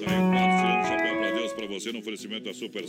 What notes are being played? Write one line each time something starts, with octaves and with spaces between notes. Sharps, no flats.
F#3
F#4
G#4
E4
C#5